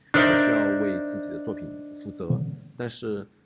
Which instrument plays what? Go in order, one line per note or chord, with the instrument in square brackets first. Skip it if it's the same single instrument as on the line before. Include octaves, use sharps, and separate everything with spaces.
[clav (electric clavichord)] D4 D#4 A#4 C5 D5 E5